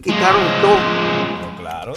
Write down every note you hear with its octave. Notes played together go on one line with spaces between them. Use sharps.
F3 G#3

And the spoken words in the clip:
quitaron todo. Pero claro.